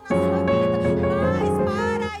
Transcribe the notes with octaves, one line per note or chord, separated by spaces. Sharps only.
F#2 F3 G#3 C#5
A#2 F3 G#3 C#5
F2 C3 F3 G#3 C#5
C#5
F#2 D#3 F#3 C5
G#4
G#2 F#3 C5
A#4